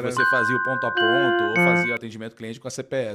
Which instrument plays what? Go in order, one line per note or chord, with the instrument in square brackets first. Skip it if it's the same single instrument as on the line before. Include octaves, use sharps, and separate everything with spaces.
[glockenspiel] C6 F#6 G6
[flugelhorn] F4 [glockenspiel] G6 F#7
[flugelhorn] F3 [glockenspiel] C#7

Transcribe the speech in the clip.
Você fazia o ponto a ponto ou fazia o atendimento cliente com a CPE.